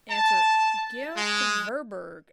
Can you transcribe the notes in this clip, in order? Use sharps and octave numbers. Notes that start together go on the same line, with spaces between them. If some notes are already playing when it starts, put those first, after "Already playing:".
A5
G#3